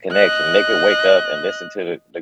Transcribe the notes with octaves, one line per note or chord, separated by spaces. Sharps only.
D#5 F#6